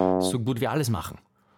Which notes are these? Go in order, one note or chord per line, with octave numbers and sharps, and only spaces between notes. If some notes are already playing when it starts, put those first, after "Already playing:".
Already playing: F#2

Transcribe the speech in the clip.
so gut wie alles machen.